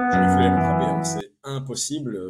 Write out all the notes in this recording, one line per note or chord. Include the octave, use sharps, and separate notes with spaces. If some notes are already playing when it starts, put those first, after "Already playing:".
Already playing: B3
F#2
E3